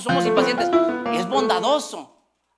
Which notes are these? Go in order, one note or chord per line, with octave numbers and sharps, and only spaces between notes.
F3
A3
C4
B3
F4
E4
B3
A#3
G#3
A3